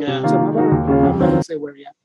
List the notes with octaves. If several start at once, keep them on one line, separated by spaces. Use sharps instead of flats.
C3
D#3 A#3 F4
D#3
G#3 D#4 F#4
D#2
C#3 G#3 C#4 F4
F2
D#3 F#3 C4 F4